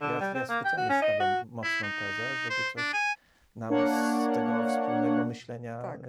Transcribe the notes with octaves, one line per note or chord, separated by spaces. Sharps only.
D3
G3
C4
A#3
G5
F#4
C#4
D#5
F#4
E4
D#4
C5
D4
G#5
A#3 D4 C#5 F#5